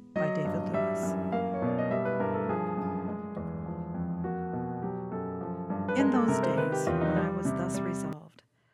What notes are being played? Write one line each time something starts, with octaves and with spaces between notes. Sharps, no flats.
F#3 D#5
G2
G3 E5
F#2
A#3 F5
C#5
B2 D5
D#5
G3 E5
B4
G2 A#4
A4
F3 G#4
F#2
G#3
E2
F3
F2
A#3 F#4
B2
F#3 G4
F#2 A4
F3
G2
B4
G#3 A#4
A4
C3 A#4
C5
D#3 B4
G4
E2 F4
D#4
G3
C3
G3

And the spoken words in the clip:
by David Lewis. In those days, when I was thus resolved,